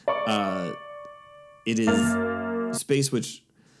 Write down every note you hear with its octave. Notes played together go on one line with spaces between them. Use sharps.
D5 C#6
F#2 A#3 F6 A6 F7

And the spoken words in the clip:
uh, it is space which